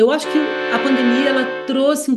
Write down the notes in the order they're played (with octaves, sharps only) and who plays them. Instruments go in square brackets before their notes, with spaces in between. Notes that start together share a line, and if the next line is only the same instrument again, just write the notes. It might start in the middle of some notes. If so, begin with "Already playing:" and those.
[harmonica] D#3 D4 C5 [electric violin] F#4 A4